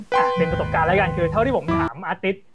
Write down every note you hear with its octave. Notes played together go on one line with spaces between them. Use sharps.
B4 G5 C6
G#1 D#2 A#2
E2 G#2 D#3 E4 D6